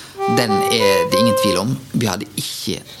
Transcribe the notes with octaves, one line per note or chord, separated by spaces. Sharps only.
G4
G4
B4
C5